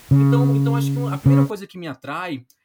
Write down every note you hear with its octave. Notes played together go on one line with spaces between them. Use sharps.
C#3
C#3